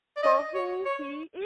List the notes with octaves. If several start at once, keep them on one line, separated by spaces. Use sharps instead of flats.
D5
D#5
C#5
C#5